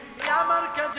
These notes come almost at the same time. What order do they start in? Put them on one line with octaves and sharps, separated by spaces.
C#5 C6 A#5 A5 D6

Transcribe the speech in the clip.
يا مركز